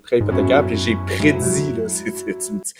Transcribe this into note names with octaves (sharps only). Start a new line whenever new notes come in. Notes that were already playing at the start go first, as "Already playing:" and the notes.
G#2
F#2 B2 F#3 C#4 E4
G#2 F#3 E4
F#2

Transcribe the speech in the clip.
prêts hypothécaires. Puis j'ai prédit, là, tu, me,